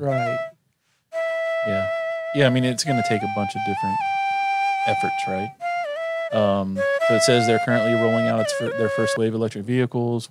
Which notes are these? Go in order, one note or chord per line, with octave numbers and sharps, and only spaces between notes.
E5
F5
E5
E5
F5
G5
G5
A5
G5
F5
D5
E5
D5
C#5
E5
F5
E5
E5
D5
C#5
D5
A#4
C#5